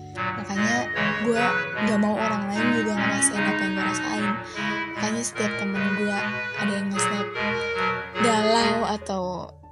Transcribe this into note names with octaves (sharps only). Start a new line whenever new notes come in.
A#2 F#3
A#2 G#3 D#5
C#3 E3 G#3 C#5
C#3 F#3 B4
B2 G#3
B2 F#3
A#2 G#3 D#4
A#2 G#3 C#4
C#3 G#3 D#4
B2 F#3
A#2 F#3
C#3 G#3 E4
A#2 G#3
A#2 G#3 A#4
C#3 G#3 B4
B2 G#3
C#3 G#3
A#2 F#3 G#4
B2 G#3 A#4
B2 F#3
A#2 F#3 G#4
B2 G#3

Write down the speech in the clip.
makanya gue gak mau orang lain juga ngerasain apa yang gue rasain. Makanya setiap temen gue ada yang nge-snap galau atau